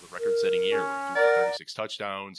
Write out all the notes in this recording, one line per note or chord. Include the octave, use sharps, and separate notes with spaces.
A#4
C#4
A#4 D5 F#5